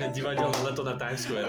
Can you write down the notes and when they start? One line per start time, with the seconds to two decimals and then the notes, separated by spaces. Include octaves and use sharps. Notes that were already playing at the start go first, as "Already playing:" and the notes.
0.01 C#2 D4 E4
0.36 B2 C4 D4
0.72 C#2
1.08 B2